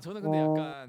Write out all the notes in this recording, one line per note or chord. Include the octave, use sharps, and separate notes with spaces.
D#3